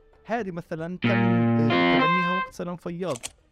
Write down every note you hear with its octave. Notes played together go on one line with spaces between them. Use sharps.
A#2
C4 F4
C5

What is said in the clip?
هذه مثلا تم إيه، تبنيها وقت سلام فياض.